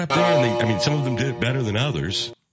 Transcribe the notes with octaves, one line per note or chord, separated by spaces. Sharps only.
C3
A#2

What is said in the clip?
up there and they, I mean, some of them did it better than others,